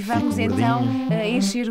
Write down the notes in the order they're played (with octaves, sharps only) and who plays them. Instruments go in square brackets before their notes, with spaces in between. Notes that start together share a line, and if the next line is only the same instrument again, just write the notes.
[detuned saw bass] D4
C4
E3
F3
G3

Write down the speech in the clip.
vamos então uh, encher